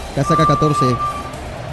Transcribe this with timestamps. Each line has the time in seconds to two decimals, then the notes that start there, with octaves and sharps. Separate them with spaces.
0.24 D6